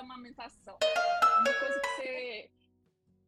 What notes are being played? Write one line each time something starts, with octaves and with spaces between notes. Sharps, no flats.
D#5
F5
E6
C#5
B5